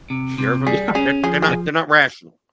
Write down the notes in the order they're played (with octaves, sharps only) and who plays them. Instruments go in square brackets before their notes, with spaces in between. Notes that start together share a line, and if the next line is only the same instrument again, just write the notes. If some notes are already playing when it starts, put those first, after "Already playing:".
[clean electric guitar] C3
C3
[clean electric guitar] G3 [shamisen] G#4
[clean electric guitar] C#4 [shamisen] G#4
[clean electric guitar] F3 [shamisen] G#4
[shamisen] G#4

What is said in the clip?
You heard of them? Yeah. They're they're not they're not rational.